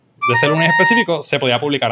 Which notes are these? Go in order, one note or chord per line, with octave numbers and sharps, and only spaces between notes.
D6
A#5
D5
A#5
A#5